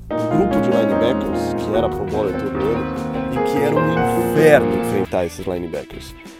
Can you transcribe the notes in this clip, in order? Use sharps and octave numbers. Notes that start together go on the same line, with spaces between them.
A#2 D#4
G#3 F4
G#3 C#4
C4 C#4
C4 D#4
G#3
A#2 F4
A#2
D#2 F#4
D#2
C4
C4
D#2
C4
D#2
C4
A#3 G#4
A#2 G#4
A#3 C5
A#2 F#5
F3
F3
A#3
A#2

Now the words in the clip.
um grupo de linebackers que era pro bowler todo ano e que era um inferno enfrentar esses linebackers.